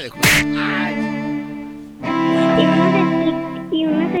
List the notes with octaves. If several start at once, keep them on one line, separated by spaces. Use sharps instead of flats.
D3 A3 D4
D3 F#3 C4 E4
E3 G3 B3 D4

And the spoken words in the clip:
de jugar. Muy y unos, y unos